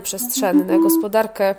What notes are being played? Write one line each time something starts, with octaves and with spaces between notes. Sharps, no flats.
B3
C4
D4
E4